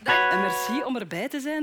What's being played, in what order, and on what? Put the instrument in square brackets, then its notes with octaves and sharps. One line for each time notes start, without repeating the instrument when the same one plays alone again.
[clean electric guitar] F#4 B4 C#5